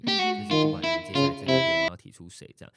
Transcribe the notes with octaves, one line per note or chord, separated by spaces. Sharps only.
G4
F#4
D#3 F4
E4
C#3 F4
C3 E4